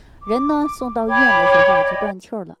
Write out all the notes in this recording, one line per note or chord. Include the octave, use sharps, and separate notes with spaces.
D6
C#5 G5 B5 D6
D5 D#5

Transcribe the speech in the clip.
人呢送到医院的时候啊，就断气儿了。